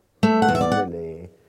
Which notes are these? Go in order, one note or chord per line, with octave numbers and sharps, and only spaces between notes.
A3 E5
F#5
E2
E5
D5
F#5